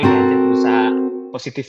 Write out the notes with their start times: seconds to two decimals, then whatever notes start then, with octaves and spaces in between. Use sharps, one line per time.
0.03 C4 F#4 A4 A#4